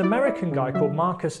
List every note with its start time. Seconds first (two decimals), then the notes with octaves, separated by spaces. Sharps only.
0.03 E4 D5
0.26 E4
0.51 C#3
0.75 F#3 E5